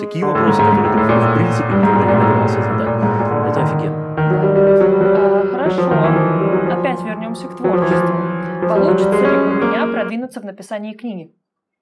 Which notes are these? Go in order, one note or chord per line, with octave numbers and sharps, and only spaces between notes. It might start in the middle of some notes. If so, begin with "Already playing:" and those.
Already playing: G#3
D3
A2
G#2
G#2
G#2
A2
A2
A#2
A2
G2
G#2
A#2
B2
A#2
G#2
A2
A2
A#2
G#2
A#2
D3
D3
D#3
D#3
F#3
G3
G3
G3
F#3
G3
F#3
G3
G3
F#3
F3
D#3
E3
F3
G3
F#3
F3
F#3
F3
E3
F3
F3
G3
F#3
G3
G#3
C#4
G#3
A#3